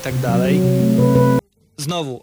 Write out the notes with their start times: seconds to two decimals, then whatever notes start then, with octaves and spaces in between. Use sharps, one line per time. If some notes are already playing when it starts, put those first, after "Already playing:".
Already playing: C5
0.11 C3
0.29 F#3
0.45 F#3
0.63 C3
0.80 A3
0.98 C3 B4
1.15 C3 B4